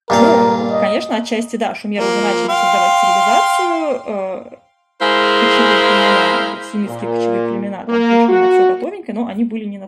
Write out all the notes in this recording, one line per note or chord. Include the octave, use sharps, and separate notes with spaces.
G2 A#2 A#4 F5
D#5
F3 A#3
F5 G5 C6
G#3 E4 G#4 A#4 C5 F5
A#2
A#3
F#4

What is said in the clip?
Ну, конечно, отчасти, да, шумеры уже начали создавать цивилизацию, кочевые племена, семитские кочевые племена там пришли на все готовенькое, но они были не на